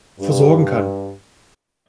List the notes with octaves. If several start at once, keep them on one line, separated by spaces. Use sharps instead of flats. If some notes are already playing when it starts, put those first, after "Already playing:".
G2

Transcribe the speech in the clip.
versorgen kann.